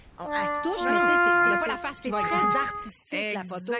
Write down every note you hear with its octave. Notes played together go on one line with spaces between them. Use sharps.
D4
F4
G#4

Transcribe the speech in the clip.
on- elle se touche, Non, mais tu sais, c'est, pas la face qui va très artistique, la photo, là.